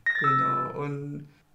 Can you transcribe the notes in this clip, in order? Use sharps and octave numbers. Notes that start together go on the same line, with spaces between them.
A#6
A6
E6